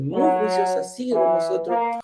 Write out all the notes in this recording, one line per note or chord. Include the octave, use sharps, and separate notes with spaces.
F#3
E3
A#3